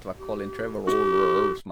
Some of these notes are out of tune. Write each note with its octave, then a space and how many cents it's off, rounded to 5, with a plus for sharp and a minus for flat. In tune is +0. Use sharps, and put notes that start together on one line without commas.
G4 -35
G4 -40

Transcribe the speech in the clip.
det var Colin Trevor som